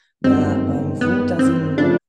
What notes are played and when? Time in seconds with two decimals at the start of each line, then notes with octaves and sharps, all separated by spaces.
0.24 G1 F#2 D#3 G#3 C4
1.01 B3
1.39 C4
1.77 C#3 F3 A3 D4